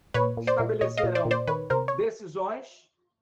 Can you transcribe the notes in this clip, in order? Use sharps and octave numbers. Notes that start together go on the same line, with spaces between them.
A#2 B4 C#5
A#2
C5 D5
A#2
A#2 C#5 D#5
D#5 F5
A#2
C5 D5
A#2
C5 D5
D#3 B4 C#5
C3 A#4 C5
C#5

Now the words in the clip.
estabelecerão decisões